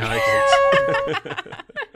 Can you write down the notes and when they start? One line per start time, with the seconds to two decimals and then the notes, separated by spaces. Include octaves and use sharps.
0.16 C#5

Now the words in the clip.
Ja, ikke sant?